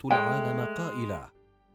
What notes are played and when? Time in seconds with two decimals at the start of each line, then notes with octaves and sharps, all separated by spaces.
0.11 G#3 A3 G5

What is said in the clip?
العالم قائلة